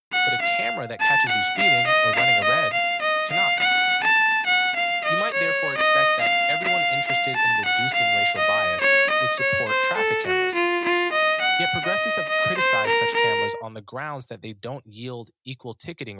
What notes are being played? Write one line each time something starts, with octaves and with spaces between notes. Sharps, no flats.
F#5
F5
A5
F#5
F5
D#5
F5
D#5
F5
D#5
F5
F#5
A5
F#5
F5
D#5
C#5
D#5
F5
F5
F5
A5
F#5
F5
D#5
C#5
D#5
C#5
C5
A4
F#4
F4
F4
D#5
F#5
D#5
D#5
C5
A#4
A#4